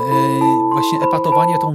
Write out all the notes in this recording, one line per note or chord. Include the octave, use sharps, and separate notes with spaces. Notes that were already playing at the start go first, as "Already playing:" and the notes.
Already playing: A4 C5 B5
E4 B5
E4 A5
E4 C6
C5 B5
B5
C5 A5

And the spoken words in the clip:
e, właśnie epatowanie tą